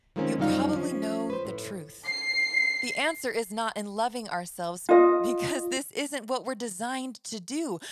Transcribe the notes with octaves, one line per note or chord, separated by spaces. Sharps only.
D#3 F3 G#3 A#3 C4 C#4
F#2 D#3 F3 G3 D#4 F5
F3 C#4
B4 C5
A2
C7
F4 D#5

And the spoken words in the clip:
you probably know the truth. The answer is not in loving ourselves because this isn't what we're designed to do.